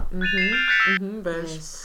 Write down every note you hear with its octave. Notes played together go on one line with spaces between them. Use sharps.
F#6 G#6 A6 D#7 F7
C7 E7
F6 G6 A6 C7 D7 F7
F#6 G6 A6 B6 C#7 D7
E6 A#6 E7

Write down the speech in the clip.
Mhm, mhm, beige.